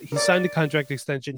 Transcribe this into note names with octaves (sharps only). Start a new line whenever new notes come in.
A#4 D5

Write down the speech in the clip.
He signed a contract extension.